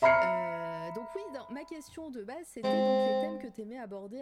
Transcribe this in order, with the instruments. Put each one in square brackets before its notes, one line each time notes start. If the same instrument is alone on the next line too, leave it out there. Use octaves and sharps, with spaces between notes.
[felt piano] E5 A#5 B5 F6 C7 C#7
[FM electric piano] G#3 [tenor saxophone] C4